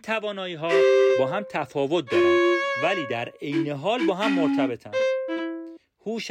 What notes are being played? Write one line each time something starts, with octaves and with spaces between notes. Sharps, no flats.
G4 C5
F4 C#5
E4
E4
C#4
C5
E4